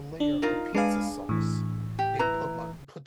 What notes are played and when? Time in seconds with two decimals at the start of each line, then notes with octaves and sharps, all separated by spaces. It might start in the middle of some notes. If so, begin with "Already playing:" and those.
0.20 D4
0.42 D#4 F4 A#4
0.74 G#3 D4 G#4 B4 F5
1.29 A2 E3
1.99 G4
2.19 E4 B4 A#5